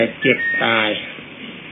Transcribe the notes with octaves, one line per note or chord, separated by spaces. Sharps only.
A6
C#7
A#6